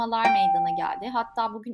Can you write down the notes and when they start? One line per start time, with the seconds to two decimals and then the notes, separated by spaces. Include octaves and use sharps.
0.25 G5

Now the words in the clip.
meydana geldi. Hatta bugün